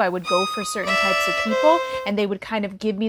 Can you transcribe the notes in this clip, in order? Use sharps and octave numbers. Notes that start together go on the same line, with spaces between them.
D#6
D5 E5
C5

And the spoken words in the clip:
I would go for certain types of people and they would kind of give me